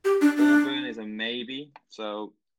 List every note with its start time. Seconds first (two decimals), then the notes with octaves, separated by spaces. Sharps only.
0.05 G4
0.21 D4
0.38 D4